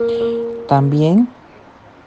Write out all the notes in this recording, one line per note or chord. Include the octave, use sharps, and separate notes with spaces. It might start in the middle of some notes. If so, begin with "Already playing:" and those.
Already playing: A#3
A#3